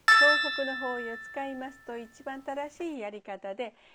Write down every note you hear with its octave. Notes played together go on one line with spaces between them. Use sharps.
E6 A6